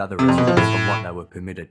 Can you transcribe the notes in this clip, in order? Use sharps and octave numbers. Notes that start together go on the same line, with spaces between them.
C3
F2
B2
F3
A2